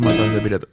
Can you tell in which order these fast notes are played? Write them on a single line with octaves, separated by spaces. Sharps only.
E4 D#5 D#4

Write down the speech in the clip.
mä oon hyviä videot